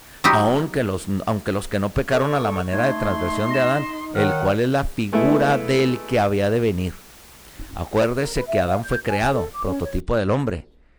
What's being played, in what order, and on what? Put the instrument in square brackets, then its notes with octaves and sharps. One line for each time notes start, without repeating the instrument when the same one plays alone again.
[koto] F#3 D#4 E4 G4
[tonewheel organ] A4 D5 [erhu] C#6
[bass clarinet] A3 [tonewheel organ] D#4 [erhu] C6 [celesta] G#6
[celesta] A#6 E7
[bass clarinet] D#3 [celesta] C#5 F6 [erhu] F#5
[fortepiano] G#3 A3 B3 E4 E5
[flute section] A#4
B4
E5
F5
G6
G#5
G#5
A4
D6
C#4
C#5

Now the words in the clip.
aunque los, aunque los que no pecaron a la manera de transgresión de Adán, el cual es la figura del que había de venir. Acuérdese que Adán fue creado, prototipo del hombre,